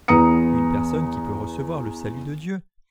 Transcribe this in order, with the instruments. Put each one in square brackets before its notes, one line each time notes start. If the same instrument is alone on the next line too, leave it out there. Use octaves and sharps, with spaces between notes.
[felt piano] E2 B3 A#5 D#6 C#7